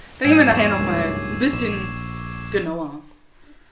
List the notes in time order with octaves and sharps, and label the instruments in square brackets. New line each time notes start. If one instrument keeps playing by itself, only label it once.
[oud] G#2 F#3 [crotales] E6 G#6 C7
[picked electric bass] E2 [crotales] C#6 D6 E7
[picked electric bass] C#2 G2 A#2
[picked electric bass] A#1 [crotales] E7